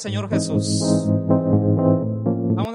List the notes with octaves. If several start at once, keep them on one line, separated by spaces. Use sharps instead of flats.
G#2
E3 G#3 C4 D#4
G#2
E3 G#3 C4 D#4
G#2
E3 G#3 C4 D#4
G#2
E3 G#3 C4 D#4
A2
F3 A#3 C#4
A2